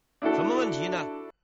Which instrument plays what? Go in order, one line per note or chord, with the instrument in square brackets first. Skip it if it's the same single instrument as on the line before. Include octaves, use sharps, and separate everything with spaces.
[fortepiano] D4 E4 F#4 A4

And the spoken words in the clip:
什么问题呢？